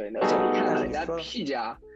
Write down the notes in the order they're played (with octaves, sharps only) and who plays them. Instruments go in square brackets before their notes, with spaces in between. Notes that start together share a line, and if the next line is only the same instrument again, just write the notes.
[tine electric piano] G3 B3 D#4 F#4 G#4 A4